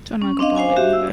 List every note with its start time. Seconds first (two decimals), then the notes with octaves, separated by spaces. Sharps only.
0.22 C#4
0.39 C4 D4 D#5 F5
0.55 C5 F5 G#5 D6
0.76 F#4 G4 E5
0.93 E6